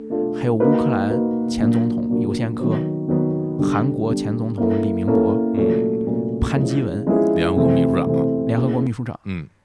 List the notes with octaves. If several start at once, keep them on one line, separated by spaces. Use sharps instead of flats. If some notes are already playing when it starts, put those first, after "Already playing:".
Already playing: A3 D4
A3 D4 F4 A4
A#3 D#4 F#4 B4
A#3 D#4 F#4 B4
A#2 F#3 A#3 D4 F#4
A#2 F#3 A#3 D4 F#4
D#3 F#3 B3
D#3 F#3 B3
D3 G3 B3 D4
D3 G3 B3 D4
A#3 C#4 E4 A4
A#3 C#4 E4 A4
A#2 F#3 A3 C#4
A#2 F#3 A3 C#4
F3 G#3 C#4 E4 G#4
F3 G#3 C#4 E4 G#4
C3 E3 A3 C4 E4
C3 E3 A3 C4 E4
A#3 C#4 E4 G#4